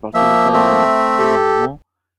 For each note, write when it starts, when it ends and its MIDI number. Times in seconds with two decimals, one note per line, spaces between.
0.14 0.84 53
0.14 0.84 58
0.14 0.48 76
0.53 1.35 57
0.53 1.35 60
0.53 1.35 76
1.18 1.65 67
1.18 1.65 69